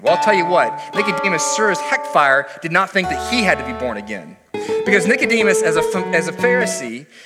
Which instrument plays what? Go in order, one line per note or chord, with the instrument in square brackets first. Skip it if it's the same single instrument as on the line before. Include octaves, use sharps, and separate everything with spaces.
[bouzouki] D3 A5
C#4 D4 G#4
[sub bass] D#2 [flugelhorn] A3 [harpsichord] F#4
[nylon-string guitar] G#4
A4
B3
C4
A3
A4
A#4
F#3
F#3
E5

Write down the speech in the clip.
Well, I'll tell you what, Nicodemus, sir as heck fire, did not think that he had to be born again. Because Nicodemus, as a, as a Pharisee,